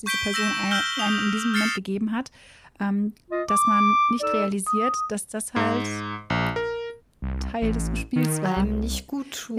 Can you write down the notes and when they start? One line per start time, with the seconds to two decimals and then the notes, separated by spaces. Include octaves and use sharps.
0.06 C#6 G6 B6 D7 G7
0.34 E6 A#6 E7
0.71 E6 F6 G6 G7
0.99 D#6 F7
1.54 F6 A6 C7 C#7 E7
3.30 F4 D#5
3.48 D6
4.20 D#4 A4 D5 E6
4.67 D#6
5.56 G#2
6.30 A#1
6.56 A#4
7.22 C2
7.62 A1
8.16 D#3
8.56 C2